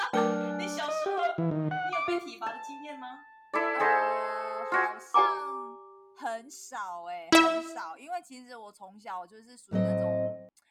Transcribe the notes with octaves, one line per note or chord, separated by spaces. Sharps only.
F#3 A3 D4 A#4 G#5 D6 F6
D#5
G4
F5
E3
D#3
F#5
D6
F4
A5
E4 A4 D5
G#4 A4 C5 D#5
F4 F#4 G#5
G4 D5 G#5 A#5 D6
E4 E5
A2 F#3 C4 D#5